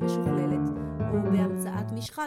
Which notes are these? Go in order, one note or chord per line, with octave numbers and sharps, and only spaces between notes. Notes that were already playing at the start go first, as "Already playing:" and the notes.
F3 A#3
D3 A#3
D#2 A3
D#2
A2 A3
G#3
F#3 G3
F#3
F#3
A2